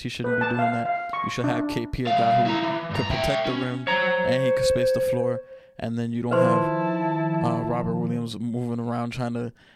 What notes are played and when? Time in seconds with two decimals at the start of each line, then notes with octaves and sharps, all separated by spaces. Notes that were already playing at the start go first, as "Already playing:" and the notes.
0.24 B4
0.41 A5
0.59 F5
0.85 F5
1.13 C#6
1.44 D4
2.07 C2 F5
2.46 E4 A#5
2.62 E3
2.91 G2 A#5
3.10 E4 G5
3.46 C#4
3.87 C5 C#5 A#5
6.31 D#3 F3 E4 B4 C5 A5 C6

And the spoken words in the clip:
He shouldn't be doing that. You should have KP, a guy who could protect the rim and he could space the floor, and then you don't have uh, Robert Williams moving around trying to